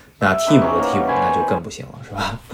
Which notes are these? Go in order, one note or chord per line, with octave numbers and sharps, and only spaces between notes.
E5
C4 D#4 G4 B4
C#4 A#5
E3 A#3 F#5
D#3 C#4
C5 G#5 B5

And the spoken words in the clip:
那替补的替补，那就更不行了，是吧？